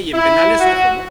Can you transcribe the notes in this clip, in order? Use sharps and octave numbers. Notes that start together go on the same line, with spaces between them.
E4
F#4